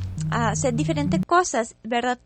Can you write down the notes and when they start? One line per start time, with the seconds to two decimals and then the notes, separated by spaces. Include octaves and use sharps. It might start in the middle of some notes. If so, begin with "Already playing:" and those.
Already playing: F#2
0.17 D#3
0.47 F#2
0.76 D#3
1.05 F#3